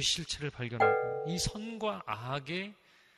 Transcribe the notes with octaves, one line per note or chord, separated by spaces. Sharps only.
A4 B4 D5 D#5 F#5 G5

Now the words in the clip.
실체를 발견하고 이 선과 악의